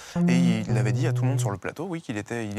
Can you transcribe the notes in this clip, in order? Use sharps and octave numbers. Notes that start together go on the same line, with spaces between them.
F3
B2